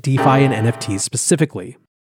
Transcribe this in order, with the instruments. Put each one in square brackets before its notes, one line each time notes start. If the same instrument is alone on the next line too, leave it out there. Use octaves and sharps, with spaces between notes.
[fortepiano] A#2 C#3 A3 G4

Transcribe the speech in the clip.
DeFi and NFTs specifically.